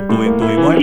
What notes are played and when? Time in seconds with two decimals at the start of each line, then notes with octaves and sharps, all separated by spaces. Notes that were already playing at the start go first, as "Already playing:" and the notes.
Already playing: G3
0.09 A2
0.26 A#3
0.41 E4
0.57 E3